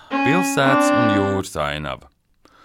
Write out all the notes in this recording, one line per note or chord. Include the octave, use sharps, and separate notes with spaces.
C#4
C4 D4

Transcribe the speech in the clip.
pilsētas un jūras ainava.